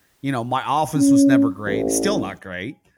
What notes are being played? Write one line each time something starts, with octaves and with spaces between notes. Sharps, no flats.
C#4
A1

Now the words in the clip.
You know, my offense was never great, still not great.